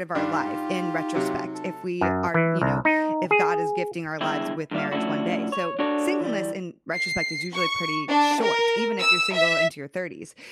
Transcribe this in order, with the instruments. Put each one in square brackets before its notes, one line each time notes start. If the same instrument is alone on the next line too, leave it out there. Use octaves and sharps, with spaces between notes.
[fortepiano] G2 D4 [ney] D#4 [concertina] F4 G4
[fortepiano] C3 F#3
[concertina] A4
[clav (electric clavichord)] F#2
E3
C2
D#4
G#4
[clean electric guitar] E2 G2 G#3 E4 G5
G2 A#2 G3 E5 F5
F3 A3 C#4 D4 E4 F#4
C#5
D4 F#4 A4 C#5
E3 G3
[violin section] C7
C#6
D4
A#4
E6
E5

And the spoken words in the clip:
of our life in retrospect. If we are, you know, if God is gifting our lives with marriage one day. So singleness in retrospect is usually pretty short, even if you're single into your 30s.